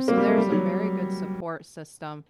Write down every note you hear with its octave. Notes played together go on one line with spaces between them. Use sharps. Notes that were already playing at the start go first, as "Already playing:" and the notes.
Already playing: C4
A#3
G3
A3
G3
F#3